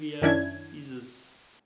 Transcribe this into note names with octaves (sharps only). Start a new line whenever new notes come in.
F#2 D#3 C#4 D4 E4 G#6